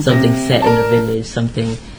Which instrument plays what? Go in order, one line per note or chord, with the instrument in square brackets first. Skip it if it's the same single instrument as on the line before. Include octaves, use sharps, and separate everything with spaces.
[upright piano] C3 A#6
A#4 D5 A5